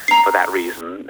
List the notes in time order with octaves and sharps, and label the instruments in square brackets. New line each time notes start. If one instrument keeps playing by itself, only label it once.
[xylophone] A#5 C7